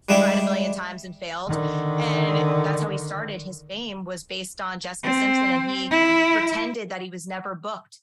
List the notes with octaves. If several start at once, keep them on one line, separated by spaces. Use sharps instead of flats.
G3 G#3 D4 E4 G4
D3 D#3
C4
E4